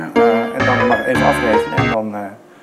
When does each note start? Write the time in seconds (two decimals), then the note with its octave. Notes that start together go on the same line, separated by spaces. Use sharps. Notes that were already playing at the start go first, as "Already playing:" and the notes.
0.16 A#3
0.60 A1
0.80 B4
0.92 G#6
1.15 D2
1.53 A#4
1.77 C#2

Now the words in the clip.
Eh, en dan mag even afrekenen. En dan eh,